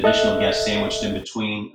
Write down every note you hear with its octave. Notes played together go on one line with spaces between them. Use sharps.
A4 D#5 E5 F#6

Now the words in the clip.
additional guest sandwiched in between.